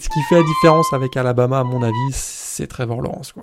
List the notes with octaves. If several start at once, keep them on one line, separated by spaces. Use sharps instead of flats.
A5
A#5
B5
D6
C6
B5
A#5
B5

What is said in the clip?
Ce qui fait la différence avec Alabama, à mon avis, c'est Trevor Lawrence.